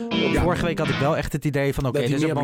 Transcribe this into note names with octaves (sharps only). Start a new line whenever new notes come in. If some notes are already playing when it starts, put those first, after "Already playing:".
Already playing: A#3
E3 G3
C3
G3
G2 E3
G#2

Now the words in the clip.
Ja. Vorige week had ik wel echt het idee van oké, Dat dit is het meer